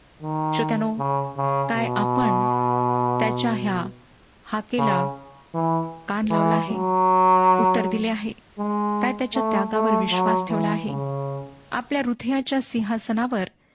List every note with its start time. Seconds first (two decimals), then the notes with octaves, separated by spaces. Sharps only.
0.22 D#3
0.98 C#3
1.36 C#3
1.75 B2
4.78 C#3
5.54 E3
6.30 E3
6.68 F#3
8.58 G#3
9.35 A3
9.73 A3
10.11 F#3
10.48 E3
10.87 C#3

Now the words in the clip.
श्रोत्यानो काय आपण त्याच्या ह्या हाकेला कान लावला आहे उत्तर दिले आहे? काय त्याच्या त्यागावर विश्वास ठेवला आहे? आपल्या हृदयाच्या सिंहासनावर